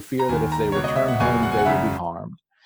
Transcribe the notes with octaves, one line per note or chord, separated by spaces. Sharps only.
A#5
D#2 D#3 G#5
A#5
C#2 B2 C#5
D#5
E5
F#5
F#1 E2 B2 G#5
F#5
G#5
F#5
G#1 F#2 C#3 E5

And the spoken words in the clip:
fear that if they return home, they will be harmed.